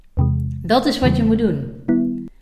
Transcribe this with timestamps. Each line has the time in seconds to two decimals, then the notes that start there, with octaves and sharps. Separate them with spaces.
0.17 E2 C3 E3 G#3
1.02 E2 C#3 E3 G3
1.88 D#3 G3 B3 E4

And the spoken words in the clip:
Dat is wat je moet doen.